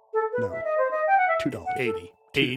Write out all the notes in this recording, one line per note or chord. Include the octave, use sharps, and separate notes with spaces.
A4
B4
E5
D#5
C5
D#5
G5
F#5
E5
F#5
A4